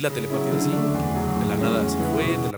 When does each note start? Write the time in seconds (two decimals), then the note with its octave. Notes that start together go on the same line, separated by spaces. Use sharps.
0.10 C#3
0.30 F#3 C#4 E4
0.51 D3
0.73 A3 D4
0.94 E2
1.15 C#3 F#3
1.36 A2
1.58 G#3 C#4
1.78 E2
1.99 C#3 E3 B3 E4
2.21 B2